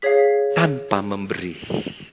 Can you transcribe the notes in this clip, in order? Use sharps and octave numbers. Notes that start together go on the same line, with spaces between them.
G#4 C#5 F5 B6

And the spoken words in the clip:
tanpa memberi.